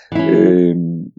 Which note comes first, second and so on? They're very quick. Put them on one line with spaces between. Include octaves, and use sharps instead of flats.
E3 E4 C#4